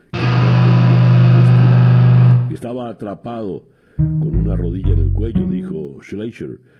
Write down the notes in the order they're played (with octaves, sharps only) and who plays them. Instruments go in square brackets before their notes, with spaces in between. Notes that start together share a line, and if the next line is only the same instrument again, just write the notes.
[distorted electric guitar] B2 F3
[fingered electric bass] D#3
A1
F#1
F#3